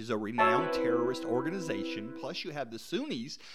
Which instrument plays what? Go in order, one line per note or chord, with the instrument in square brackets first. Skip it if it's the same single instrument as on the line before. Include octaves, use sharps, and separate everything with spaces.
[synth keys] F#4 [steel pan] C#5 E5 A5
[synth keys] C4 E4 B4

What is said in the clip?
is a renowned terrorist organization. Plus, you have the Sunnis